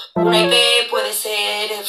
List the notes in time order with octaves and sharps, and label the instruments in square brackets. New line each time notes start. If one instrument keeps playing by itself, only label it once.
[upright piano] F3 [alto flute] E5
[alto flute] F5
E5
C#5
C5